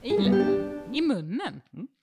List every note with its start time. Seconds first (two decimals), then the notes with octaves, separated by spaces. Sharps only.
0.10 G#4
0.17 G3
0.25 B3
0.32 G4
0.40 D4